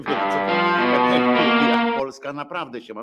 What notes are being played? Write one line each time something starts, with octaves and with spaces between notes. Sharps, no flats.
G2
F3
B2
A#3